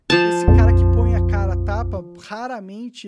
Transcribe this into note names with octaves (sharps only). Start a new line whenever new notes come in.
F3 A5
A#1 F2